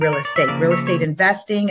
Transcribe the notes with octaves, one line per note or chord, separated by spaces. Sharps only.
A#4
C#5
D5
E5
C#3 F3 A#3 D5 F5
C#5 E5
C#5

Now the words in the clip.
real estate, real estate investing,